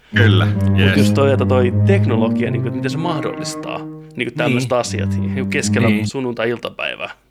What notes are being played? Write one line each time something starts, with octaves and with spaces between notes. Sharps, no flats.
G#2
G2
G#2
G2
G#2
A#2
C3
D#3
G2
G#2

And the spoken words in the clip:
Kyllä, Yes. Mutta yes. just toi, että toi teknologia, niin kuin, että miten se mahdollistaa niin kuin tämmöiset Niin. asiat niin keskellä Niin. sunnuntai-iltapäivää.